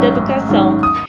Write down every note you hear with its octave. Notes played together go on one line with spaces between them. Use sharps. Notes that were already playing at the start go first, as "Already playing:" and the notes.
Already playing: A1 G#2 D#3 F#3 C#4
A1
G#2 D#3 F#3 C#4
D#6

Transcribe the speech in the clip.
da Educação.